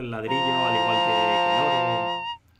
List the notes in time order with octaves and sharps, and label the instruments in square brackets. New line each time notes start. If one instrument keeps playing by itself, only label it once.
[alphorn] F3 [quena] A#5